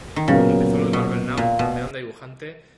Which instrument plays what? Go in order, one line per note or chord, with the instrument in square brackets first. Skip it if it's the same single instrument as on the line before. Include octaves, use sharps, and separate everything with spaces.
[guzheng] D#3
[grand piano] A#2 F#3 B3 F#4 A#4 [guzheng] C#3
[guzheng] B2
A#2
B2